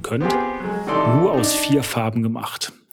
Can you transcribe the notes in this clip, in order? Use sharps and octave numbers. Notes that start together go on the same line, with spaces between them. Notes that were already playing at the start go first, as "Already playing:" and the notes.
B3 C4 F4 G4 G#4
F#3 G#3
C3 E3 D#4 A4 D5 C6
D4 D#4